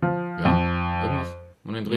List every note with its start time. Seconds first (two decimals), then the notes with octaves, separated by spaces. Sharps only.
0.02 F3
0.45 F2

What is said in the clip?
Ja, irgendwas um den Dreh.